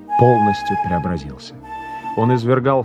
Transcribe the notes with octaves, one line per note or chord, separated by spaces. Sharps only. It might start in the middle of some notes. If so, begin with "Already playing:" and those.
G#5
A5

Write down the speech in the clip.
полностью преобразился. Он извергал